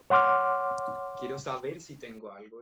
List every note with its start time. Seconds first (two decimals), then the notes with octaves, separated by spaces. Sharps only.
0.10 C#5 F#5 C6 D6 F6